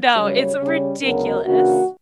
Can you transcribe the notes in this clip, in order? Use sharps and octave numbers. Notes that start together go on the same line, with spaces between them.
F#2 C#3 G3 C#5
C#3 G3 C#4
D2 C#3 F#3 B3 D4 A#4
C#3 E3 A#3 D4 F#4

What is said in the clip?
no, man. it's ridiculous.